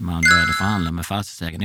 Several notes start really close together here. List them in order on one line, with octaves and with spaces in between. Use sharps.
C7 F#6 G#6 E6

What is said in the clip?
Man började förhandla med fastighetsägarna.